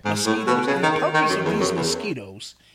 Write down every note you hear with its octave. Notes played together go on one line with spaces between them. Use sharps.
G#2
A2
B2
C#3
D#3
D#3
F#2
E2
F#2
E2